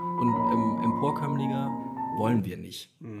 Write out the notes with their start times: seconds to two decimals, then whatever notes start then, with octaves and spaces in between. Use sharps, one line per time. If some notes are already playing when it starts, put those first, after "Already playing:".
Already playing: F3 B5
0.18 B5
0.28 A#5
0.33 A#3 C#4 B5
0.48 A#5
0.78 F3 B5
0.88 C6
0.96 B5
1.07 A#5
1.22 A#3 C#4
1.38 G#5
1.67 C3 A#5
1.97 A5
2.12 D#3 F#3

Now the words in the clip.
und ähm, Emporkömmlinge wollen wir nicht, mhm.